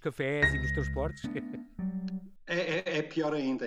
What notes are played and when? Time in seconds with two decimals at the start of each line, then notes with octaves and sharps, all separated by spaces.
0.42 C#2 A#6
1.24 A3 B3 D4
1.79 F#3 G3